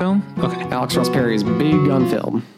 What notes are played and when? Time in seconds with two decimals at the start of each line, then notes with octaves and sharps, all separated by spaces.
0.10 C#3
0.37 F3 B3 F#4
0.65 C#3
0.90 F3 B3 F#4
1.18 C#3
1.45 F3 B3 F#4
1.72 F#3
1.99 A#3 C#4 F4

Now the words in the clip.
film? Okay, Alex Ross Perry is big on film.